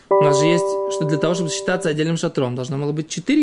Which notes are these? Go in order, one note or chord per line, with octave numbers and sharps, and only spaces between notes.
G4 D5 B5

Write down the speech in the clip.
у нас же есть, что для того, чтобы считаться отдельным шатром, должно было быть 4